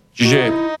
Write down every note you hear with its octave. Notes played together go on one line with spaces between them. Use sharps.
D#4 F#4
E4